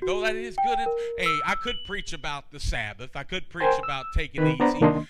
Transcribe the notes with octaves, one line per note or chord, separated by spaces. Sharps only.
F#4
G5
A#4
E6
F#7
A#4 C5 G5 G#5 C6
E6
D#3 B4 B5
B3 D4 C5 D5 A#5 B5
C2 D#3 A#3 D4 D#5 C6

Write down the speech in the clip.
Though that is good. Hey, I could preach about the Sabbath. I could preach about taking easy